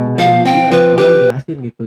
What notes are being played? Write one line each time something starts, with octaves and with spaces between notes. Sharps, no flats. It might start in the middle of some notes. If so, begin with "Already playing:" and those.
Already playing: B2 G#3
F3 F5
C4 G5
F3 B4
G4 B4